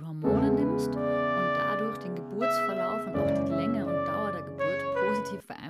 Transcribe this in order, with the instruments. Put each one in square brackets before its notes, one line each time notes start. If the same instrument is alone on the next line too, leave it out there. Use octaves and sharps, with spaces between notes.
[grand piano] E2 C#3 G#3 B3 [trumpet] A4
[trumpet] B4
D5
E5
E5
[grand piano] F#2 C#3 E3 G#3 C#4 [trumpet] D5
[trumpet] E5
D5
C#5
B4